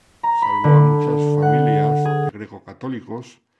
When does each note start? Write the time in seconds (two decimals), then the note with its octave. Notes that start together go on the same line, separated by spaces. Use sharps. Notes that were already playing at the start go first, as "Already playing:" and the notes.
0.23 A#5
0.42 B5
0.64 D3
1.42 F#5
2.05 G#4